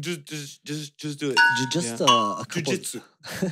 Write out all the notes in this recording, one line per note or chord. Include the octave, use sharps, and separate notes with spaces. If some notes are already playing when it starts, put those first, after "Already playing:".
A#5 F#6 G#6
B5 C#6 F7